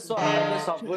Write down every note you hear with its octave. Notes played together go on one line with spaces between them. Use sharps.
D3 F3 G#3